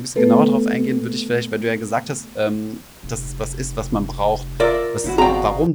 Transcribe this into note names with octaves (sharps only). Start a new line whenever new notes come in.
A3 B3 A4 B4
F1
F4 A#4 D5 E5
G1 D#4 E4 F#4
C4 F#4 G#4 D5 F5 G5 A5 A#5